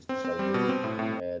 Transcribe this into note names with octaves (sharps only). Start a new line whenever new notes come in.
C4
C4
G3
B2
C4
A2
A2